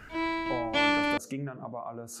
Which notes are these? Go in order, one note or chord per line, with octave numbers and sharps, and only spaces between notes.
E4
D4